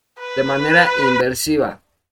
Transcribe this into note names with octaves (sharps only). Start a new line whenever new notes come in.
B4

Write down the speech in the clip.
de manera inversiva,